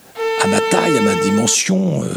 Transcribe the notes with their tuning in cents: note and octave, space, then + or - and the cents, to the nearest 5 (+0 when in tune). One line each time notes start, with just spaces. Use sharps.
A4 +30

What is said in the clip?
à ma taille, à ma dimension,